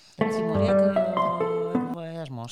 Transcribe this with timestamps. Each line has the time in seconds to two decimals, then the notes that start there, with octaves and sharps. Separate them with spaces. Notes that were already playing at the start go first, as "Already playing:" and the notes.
0.21 A3
0.54 G2
0.68 G3
0.96 E5
1.17 C6
1.40 A4
1.75 B3